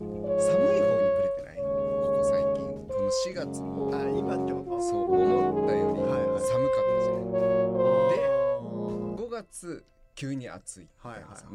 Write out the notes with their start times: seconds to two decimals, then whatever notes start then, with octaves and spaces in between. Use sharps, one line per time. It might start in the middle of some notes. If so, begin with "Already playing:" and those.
Already playing: G#2 F3 G#3
0.24 C#5
1.56 D#2 C#3 G#3 C#5
2.88 C5
3.32 F#2 C#3 G#3
3.76 G#4
4.20 F#4
4.64 F4
5.07 F#2 D#3 G#3 F#4
5.51 G#4
5.96 C5
6.39 C5
6.84 A#2 F#3
7.28 C#5
7.72 C5
8.15 C#5
8.59 A#2 F3 G#3